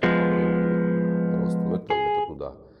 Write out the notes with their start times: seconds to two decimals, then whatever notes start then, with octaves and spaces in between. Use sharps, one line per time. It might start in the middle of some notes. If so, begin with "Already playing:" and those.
0.03 F3 G#3 B3
1.90 G#4